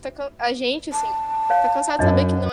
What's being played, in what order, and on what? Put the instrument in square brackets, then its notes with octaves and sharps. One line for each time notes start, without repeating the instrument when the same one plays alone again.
[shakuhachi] A5
[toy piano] C#5 F5
[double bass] F#2 [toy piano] D4 D#5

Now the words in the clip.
tá. A gente, assim, tá cansado de saber que não